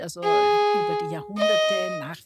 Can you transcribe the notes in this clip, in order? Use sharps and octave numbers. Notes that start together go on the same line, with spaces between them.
G#4
D#5